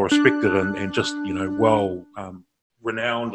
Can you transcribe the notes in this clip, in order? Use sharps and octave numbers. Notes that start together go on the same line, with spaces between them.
D4 F#6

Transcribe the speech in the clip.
respected and and just you know well um, renowned,